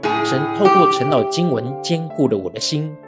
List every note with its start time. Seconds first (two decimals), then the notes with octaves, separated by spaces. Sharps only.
0.03 A2 G#4
0.65 G4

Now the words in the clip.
神透过陈老经文坚固了我的心。